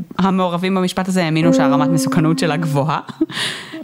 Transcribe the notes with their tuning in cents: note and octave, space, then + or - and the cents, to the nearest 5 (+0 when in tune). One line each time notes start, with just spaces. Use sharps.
C4 +20